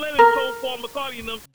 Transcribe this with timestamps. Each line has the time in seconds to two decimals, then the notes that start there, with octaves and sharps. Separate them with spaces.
0.19 A#4